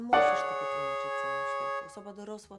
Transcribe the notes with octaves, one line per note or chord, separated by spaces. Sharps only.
G#4 C#5 D5 F#5